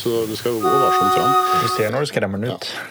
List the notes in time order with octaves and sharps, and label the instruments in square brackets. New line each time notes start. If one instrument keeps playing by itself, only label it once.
[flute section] F#4 D#6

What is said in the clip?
Så du skal jo gå varsomt fram. Du ser når du skremmer den ut.